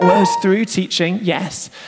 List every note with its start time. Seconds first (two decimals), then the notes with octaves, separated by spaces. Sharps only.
0.01 A#4
0.09 A5
0.17 A#5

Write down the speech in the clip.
Well, it was through teaching, yes,